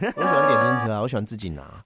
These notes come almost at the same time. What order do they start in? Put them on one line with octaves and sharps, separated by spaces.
D5 B3 C#4 C#5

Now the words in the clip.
我喜欢点心车啊，我喜欢自己拿。